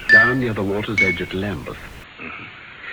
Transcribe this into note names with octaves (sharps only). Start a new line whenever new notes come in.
A6
C#7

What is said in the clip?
down near the water's edge at Lambeth. Mm-hmm.